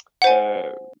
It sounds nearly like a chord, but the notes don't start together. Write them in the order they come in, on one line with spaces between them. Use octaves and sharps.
F#5 C5 G#5